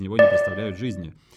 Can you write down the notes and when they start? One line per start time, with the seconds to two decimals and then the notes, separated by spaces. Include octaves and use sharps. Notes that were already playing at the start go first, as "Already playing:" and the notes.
0.19 D5